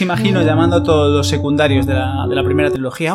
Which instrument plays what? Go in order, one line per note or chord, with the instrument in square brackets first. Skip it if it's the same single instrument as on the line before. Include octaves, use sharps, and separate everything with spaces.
[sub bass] B2 [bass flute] A3
[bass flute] D4
[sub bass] A2
[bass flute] C#4
[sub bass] F#2
[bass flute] D4
[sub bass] F#2
[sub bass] G#2 [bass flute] C#4
[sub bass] F#2
F2
[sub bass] F#2 [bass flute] D4
[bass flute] F#4
[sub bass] F#2